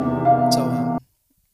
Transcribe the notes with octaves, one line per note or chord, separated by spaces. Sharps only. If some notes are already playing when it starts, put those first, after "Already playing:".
Already playing: E2 C3 D#3 E5
F5